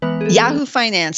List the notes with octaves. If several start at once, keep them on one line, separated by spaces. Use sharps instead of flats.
E3 G#3 B3 B4
G#4
A4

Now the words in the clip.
Yahoo Finance.